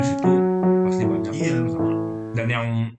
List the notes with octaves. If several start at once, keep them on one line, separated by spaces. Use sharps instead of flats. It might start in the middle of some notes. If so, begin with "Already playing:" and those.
Already playing: C#4
F#3
F#3
A2
E3
A2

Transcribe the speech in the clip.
di situ pasti banyak iya pertama. Dan yang